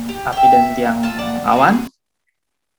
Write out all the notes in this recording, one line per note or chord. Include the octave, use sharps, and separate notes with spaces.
G4
E5 G5
F4 A5 E6
D5 F#5
F#4 G#4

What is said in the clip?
api dan tiang awan.